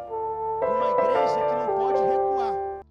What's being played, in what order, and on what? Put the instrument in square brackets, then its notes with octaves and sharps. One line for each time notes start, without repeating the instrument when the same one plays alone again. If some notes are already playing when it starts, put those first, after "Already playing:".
Already playing: [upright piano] D5 F5
[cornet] A4
[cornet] B4 [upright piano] C5 E5
[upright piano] D5
C5 E5
[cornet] A4 [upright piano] D5 F5
[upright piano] D5
[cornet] G4
[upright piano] D5
C5